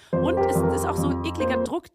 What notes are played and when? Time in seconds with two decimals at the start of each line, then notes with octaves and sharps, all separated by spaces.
0.13 F2 C5
0.37 G4
0.41 A#4
0.55 F2
0.63 A#4
0.70 G4
0.98 F2
1.40 A#3 C5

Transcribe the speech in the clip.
und es ist auch so ekliger Druck.